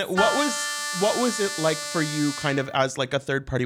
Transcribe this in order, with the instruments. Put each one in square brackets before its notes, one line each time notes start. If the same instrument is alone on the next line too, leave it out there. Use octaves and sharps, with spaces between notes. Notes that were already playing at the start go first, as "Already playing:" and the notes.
[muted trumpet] D4 [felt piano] D5 A5 F6 [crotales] D6 A6 G7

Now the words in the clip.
What was what was it like for you kind of as like a third party